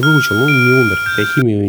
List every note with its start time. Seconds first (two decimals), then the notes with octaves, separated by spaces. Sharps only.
0.03 F6
0.48 D7
1.06 G6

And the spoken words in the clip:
выучил, ну, не умер. Я химию